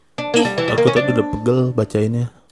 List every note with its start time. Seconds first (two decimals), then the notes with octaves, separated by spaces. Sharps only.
0.18 D4
0.34 A#3
0.45 G3
0.58 E3
0.68 G3
0.78 A#3
0.87 C#4
0.96 D4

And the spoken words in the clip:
Ih, Aku tadi udah pegel bacainnya.